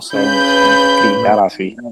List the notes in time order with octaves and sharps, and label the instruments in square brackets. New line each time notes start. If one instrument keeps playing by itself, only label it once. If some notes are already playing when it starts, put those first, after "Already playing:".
[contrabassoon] C#3 [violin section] B4 B5 G6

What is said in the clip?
sé, un, una cricar así.